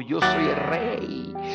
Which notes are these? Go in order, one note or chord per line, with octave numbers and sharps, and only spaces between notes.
D#2 F#3 F#5 D6 F#6 A6